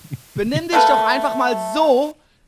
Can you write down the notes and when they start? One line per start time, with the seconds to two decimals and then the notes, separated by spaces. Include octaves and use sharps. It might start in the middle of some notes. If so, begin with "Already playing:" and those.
0.73 A3 A#3 A4 B4